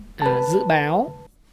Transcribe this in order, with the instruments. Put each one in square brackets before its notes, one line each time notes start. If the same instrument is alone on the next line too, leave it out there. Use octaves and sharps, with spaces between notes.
[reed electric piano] B4 A5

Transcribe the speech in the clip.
à, dự báo